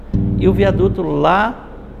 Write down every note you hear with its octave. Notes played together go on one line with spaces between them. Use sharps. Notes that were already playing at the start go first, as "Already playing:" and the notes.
A#1 G2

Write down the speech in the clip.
e o viaduto lá